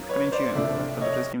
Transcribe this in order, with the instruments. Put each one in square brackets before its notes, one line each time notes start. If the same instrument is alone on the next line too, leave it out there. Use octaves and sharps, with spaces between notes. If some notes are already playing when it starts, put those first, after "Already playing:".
Already playing: [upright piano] D#3 F#3 A#3 C#4 F4
[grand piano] B4 C#5
C5 D5
[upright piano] C2 C3 F3 A3 D4 [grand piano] D5 E5
[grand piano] C#5 D#5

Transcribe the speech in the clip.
wkręciłem w to. Przede wszystkim